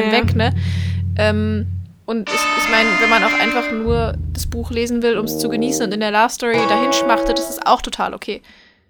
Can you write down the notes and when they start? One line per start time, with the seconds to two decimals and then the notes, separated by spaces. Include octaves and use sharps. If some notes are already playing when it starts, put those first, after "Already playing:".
0.23 F#2 C3 E3 F3
2.28 D4 A4 D#5
2.65 F4
3.25 C4
3.86 A#1 E2 D#3
5.15 D#2
6.54 E3 C#4